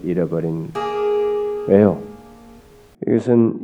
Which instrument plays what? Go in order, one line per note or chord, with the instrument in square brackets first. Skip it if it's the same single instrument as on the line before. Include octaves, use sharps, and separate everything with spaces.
[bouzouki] A#3 D4 G#4